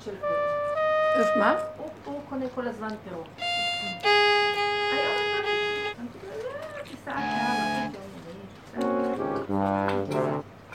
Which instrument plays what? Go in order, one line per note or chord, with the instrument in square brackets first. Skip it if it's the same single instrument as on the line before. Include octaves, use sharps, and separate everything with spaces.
[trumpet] D5
D#5
[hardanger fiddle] F5
G#4
G#4
G#4
[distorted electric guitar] D2 [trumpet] G#5
[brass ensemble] A#3 C4 C#4 F#4
G#1 C#2 G#2 C#4 G4
G2
D2 C3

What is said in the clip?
של פירות. מה? הוא, קונה כל הזמן פירות. היום את באה איתי. אמרתי לו, לא, תיסע אתה, מה פתאום, אני תיסע אתה, אף פעם אני